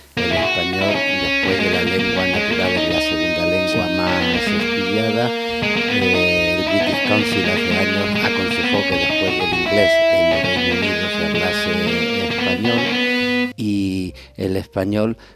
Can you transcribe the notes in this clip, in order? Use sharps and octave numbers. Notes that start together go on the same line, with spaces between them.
A#3
E4
G#4
F#4
F#4
E4
D#4
C#4
B3
A#3
G#3
A#3
A#3
A#3
C#4
G#3
A#3
C#4
D#4
D#4
C#4
B3
A#3
G#3
A#3
G#3
A#3
B3
B3
D#4
E4
B3
D#4
C#4
B3
A#3
A#3
G#3
A#3
G#3
G#3
A#3
A#3
B3
C#4
C#4
D#4
F#4
G#4
F#4
E4
C#4
C#4
B3
A#3
G#3
G#3
A#3
A#3
B3
B3
C#4
A#3
B3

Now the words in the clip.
el español después de la lengua natural es la segunda lengua más estudiada. Eh, el British Council hace años aconsejó que después del inglés en el Reino Unido se hablase español y el español